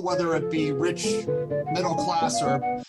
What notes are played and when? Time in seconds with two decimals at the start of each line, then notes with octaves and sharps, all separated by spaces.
0.09 F3 C#5
0.25 B4
0.33 F3
0.41 A4
0.56 B3 A4
0.60 G#4
0.80 F3
1.03 G#3 A4
1.27 D3 B4
1.50 D3 D5
1.66 F#5
1.74 F3
1.82 G#5
1.98 D4
2.22 B3
2.33 F5
2.45 B3 F#5
2.61 F#5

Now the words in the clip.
whether it be rich, middle class, or